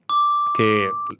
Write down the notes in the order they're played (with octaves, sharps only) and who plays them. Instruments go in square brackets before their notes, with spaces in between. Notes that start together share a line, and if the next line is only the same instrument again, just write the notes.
[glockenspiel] D6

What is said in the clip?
que